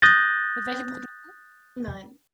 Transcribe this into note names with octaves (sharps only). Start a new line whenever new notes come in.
D#6 F#6 G6 A6 A#6